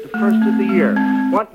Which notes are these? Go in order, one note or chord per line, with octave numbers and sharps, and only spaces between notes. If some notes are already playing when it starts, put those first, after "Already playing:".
Already playing: A4
A3
C4
G#3
C4